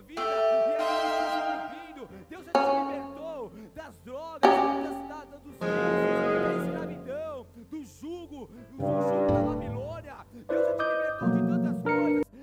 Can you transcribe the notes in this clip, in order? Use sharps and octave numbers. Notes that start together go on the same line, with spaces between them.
A3 G4
D#4 E5 F5 G5 C6
C#4
C#4 G4
F#1 F3 G#3
G2 C#3
D1 A2
E4 B4 C5 D5
D#5 D6 D#6 G6
B2 F3 F#3 A3 A#3
D4 A#4 B4 C#7